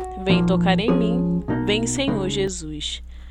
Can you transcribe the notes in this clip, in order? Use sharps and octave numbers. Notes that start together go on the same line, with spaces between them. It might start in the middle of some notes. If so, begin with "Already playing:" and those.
Already playing: F#4
A#2 F3 A#3 D#4
F3 G#3 C#4 G#4
B2 A#3 D#4
C#3 G#3 D#4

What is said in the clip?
vem tocar em mim, vem Senhor Jesus